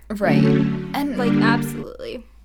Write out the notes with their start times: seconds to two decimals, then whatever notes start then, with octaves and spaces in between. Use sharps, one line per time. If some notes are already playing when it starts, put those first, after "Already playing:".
0.20 D3 F#3 A3 C#4
1.12 D3 G3 A#3 D4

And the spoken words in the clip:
Right. And Like, absolutely.